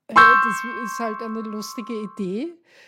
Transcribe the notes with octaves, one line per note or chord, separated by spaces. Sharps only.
C6 C#6 E6 G6